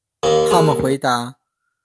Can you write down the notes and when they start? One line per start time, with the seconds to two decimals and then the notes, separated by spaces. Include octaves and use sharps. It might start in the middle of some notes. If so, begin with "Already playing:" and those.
0.23 D#2 D#3 A#3
0.51 G#3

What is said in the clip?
他们回答